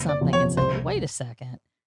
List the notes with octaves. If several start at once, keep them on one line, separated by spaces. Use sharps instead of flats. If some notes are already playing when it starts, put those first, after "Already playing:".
Already playing: F#1
D5
E2 C3 F3
C#5
C2 C5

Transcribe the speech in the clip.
something and say, well, wait a second.